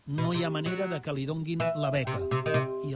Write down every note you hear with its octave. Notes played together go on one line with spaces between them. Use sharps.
B2
C3
F#3
E3
C3
C3
D#3
C3